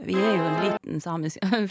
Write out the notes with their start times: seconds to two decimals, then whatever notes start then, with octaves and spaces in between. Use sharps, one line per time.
0.13 C4 E4 G#4 C5
0.56 G#3 C4 F4 A4